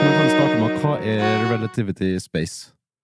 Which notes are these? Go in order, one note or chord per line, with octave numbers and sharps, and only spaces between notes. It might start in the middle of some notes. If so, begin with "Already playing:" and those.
Already playing: F#3 D#4 A#4
F#4